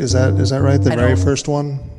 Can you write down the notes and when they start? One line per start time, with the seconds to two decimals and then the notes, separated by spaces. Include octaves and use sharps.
0.10 F#2
0.20 G2
0.60 G2
1.01 F#2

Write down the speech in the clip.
Is that, is that right? The I very don't- first one?